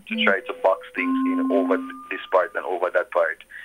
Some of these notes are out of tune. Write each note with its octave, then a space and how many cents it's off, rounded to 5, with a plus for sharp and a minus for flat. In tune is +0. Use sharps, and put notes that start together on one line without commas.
B4 +35
C4 +15
D6 +45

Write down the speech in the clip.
to try to box things in over this part and over that part?